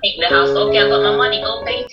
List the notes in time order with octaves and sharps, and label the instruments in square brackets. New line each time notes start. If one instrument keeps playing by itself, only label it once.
[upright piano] B4
[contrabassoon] C#3 [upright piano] C#5
[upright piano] E5
C#5
E5
F#5
E5
C#5
C#5
B4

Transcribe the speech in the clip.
paint the house. Okay, I got my money. Go paint